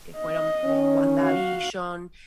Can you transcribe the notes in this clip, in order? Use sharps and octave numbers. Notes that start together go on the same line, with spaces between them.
D#5
D#3 C#4
F#4 F5